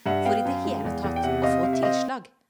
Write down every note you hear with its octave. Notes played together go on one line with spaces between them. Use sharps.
G2 E5 F#5
B3 F5 G5
F#2
G#3
E2
E2
G5
C3 E5 F#5
C4 D#5 F5
C3 F5
E5
C4 D#5 F5